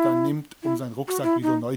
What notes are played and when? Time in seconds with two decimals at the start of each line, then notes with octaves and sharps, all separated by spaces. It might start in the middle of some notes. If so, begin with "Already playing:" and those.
Already playing: E4
0.63 E4
1.08 F#4
1.23 E4
1.42 D#4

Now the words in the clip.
dann nimmt, um seinen Rucksack wieder neu